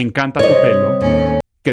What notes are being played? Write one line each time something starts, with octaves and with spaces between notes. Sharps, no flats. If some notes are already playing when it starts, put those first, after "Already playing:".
C3 G3 C#5 D#5
D#2 A2 C#4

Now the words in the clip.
encanta tu pelo, que